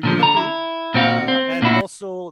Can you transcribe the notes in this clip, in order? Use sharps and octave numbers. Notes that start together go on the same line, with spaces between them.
A#2 D3 F3
D3 A#5
E4
A#2 C4 F#4 F5
C4
A#2 D4 E4 F#4